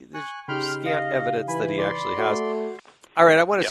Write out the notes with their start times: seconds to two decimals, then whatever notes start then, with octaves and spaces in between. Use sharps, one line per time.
0.14 G#5 C#6 F#6
0.48 C#3 D#4 G4 G5 B5 C6 F6
0.85 D#5 F5
1.48 E3 G#5 B5
1.78 D5 C6
2.18 A3 F#4